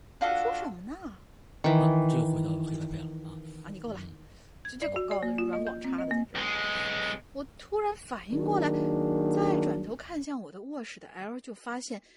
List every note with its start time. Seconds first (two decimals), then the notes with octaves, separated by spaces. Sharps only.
0.21 D4 F4 F#4 A4
1.64 D#3 E3
4.65 G#6
4.82 D5
4.96 F#4
5.11 D5
5.23 A#3
5.38 F4
5.53 D#5
5.67 G6
5.85 C4
5.98 D#5
6.11 A#3
6.35 B1 G#3
8.32 D#3 F#3 A#3 D4 G#4